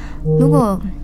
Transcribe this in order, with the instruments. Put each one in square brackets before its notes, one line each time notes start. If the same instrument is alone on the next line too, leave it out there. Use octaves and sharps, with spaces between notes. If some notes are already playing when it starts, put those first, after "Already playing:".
[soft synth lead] D#3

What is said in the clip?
如果